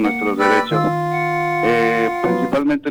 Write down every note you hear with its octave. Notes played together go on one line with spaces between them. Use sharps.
A#3 F#5
G4 B4 D5 E6
D#3 F4
F#5
F3 F#3 B3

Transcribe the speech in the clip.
nuestros derechos. Eh, principalmente